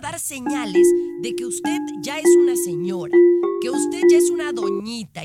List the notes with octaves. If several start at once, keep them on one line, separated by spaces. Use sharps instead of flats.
D4
F4
D4
F4
F4
G4
D4
F4
G4